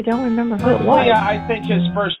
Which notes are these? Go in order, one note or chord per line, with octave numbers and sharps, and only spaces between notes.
A4
B2 D3 D#3 A3 B3 C4
G#2 F#3 C4 A4
E2 C4 F#5 G#5
E2 F3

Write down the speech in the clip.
don't remember who it was. Personally, I think his first